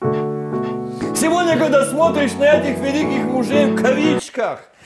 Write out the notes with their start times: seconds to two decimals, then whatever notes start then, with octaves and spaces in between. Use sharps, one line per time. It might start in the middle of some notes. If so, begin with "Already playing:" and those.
0.02 D3 A3 F#4
0.52 B2 A3 F#4
1.01 A2 E3 D4 F#4 A4
1.51 D3 A3 E4 B4
2.02 F#2 F#3 A3 F#4
2.52 F#2 E3 B3 E4 B4
3.01 A2 E3 D4 F#4
3.52 A2 F#3 A3
4.02 B2 F#3 B3